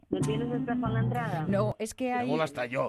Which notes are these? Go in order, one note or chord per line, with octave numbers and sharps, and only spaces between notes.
D4
D2 D3 C4
C4
B3
B1 B2 G3
F3
D#3
D#3
B2 G3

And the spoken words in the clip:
¿No tienes espejo en la entrada? No, es que hay, hasta yo.